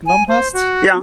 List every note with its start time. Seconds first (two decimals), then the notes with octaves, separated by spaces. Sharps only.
0.06 G#5
0.28 C5
0.53 F#4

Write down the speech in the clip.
genommen hast. Ja,